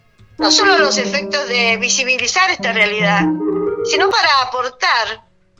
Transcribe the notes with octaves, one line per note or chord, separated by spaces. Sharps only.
D#4
G4
G#3
G3
G3
F3
D#4
G#4
G4
G#4
A#4
G4